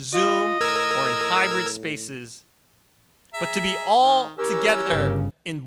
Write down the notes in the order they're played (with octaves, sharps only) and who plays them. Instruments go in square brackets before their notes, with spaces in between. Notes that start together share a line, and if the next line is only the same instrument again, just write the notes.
[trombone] F4 [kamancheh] D#5
[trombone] A2 [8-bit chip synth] A#4 E6 G#6
[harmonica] G#4 E5 A#5
D#3
[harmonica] E3 C#5 E6 [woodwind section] C#4 G4 A#4
[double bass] G1 C#3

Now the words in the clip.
Zoom or in hybrid spaces but to be all together in